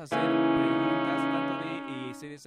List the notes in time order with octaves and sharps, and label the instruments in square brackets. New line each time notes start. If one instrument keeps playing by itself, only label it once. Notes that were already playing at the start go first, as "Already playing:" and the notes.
[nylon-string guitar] C#3 E3 A#3 [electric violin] C#4 D#4